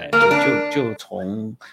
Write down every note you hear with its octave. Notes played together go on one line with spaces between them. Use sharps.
A#3
A#4
D4